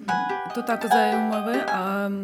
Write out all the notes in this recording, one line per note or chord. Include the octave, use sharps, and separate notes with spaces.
B4 F#5 G#5
G4
D#5
G4
A5
B4 F#5 G#5
G4
D#5
G4
G#5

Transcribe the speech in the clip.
To tak zaujímavé, a,